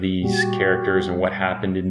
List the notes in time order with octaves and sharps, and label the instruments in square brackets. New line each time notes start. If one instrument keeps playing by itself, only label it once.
[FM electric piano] A#2 G3 [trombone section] F#4 G4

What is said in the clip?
these characters and what happened in